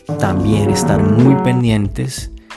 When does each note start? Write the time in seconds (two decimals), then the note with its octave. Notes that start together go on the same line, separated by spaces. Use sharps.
0.09 D3
0.23 G1
0.37 F3
0.52 C#3
0.66 F#3
0.82 D#2
0.96 A3
1.11 C#3
1.25 F#3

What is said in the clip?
también estar muy pendientes